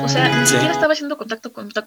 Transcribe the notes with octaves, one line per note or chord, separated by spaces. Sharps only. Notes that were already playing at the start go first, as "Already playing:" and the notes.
Already playing: C#3 C#4
E3 G#4
B4
G#4
B3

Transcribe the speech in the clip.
O sea, ni siquiera estaba haciendo contacto con,